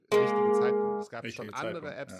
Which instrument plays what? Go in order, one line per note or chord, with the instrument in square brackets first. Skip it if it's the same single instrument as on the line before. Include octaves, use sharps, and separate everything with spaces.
[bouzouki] G#3 A#3